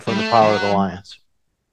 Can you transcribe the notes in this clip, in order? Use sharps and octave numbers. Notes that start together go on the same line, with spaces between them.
G3
A3
E3
F#3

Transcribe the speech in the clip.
from the power of the lions.